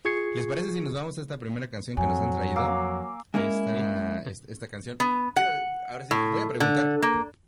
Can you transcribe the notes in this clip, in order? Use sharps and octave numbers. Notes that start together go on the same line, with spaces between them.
F4 G#4 C#6 G#6 C7 C#7
F2 F#3 G#5
A#3 F5 E6
G#3 A#3 C#4 E4 A#4
B3
F#5
A2
D3
A#3